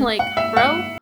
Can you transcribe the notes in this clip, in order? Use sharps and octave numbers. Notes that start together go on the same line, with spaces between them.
F#5
E5
F#5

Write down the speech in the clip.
like bro